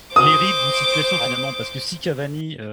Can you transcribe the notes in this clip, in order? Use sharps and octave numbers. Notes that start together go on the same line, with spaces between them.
C5 D6 D#6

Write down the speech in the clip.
hérite d'une situation finalement, parce que si Cavani